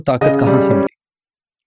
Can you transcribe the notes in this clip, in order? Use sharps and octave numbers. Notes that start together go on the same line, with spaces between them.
C#3 D#5
G3
C#4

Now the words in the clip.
طاقت کہاں سے ملی؟